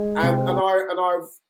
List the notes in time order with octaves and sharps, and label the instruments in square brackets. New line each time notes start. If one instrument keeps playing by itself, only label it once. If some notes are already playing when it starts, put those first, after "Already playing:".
Already playing: [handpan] G#3 G#4
C3 C4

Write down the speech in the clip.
And and I and I've